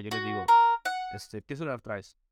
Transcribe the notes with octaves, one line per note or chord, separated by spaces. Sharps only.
F#4
A#4
F#5